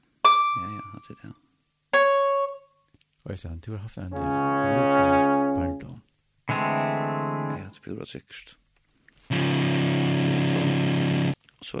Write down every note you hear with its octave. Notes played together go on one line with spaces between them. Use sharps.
D6
C#5
C#2 C#3 C#4
D3 E3 G#3 A3 C4
C#3 F3